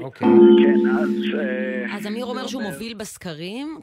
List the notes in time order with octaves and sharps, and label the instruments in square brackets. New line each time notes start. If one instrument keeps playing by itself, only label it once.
[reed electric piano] G#3 B3 [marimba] A3 C#4 F4